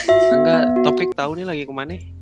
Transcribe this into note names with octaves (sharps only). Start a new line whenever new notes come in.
F#4 E5
B3
B3
F#4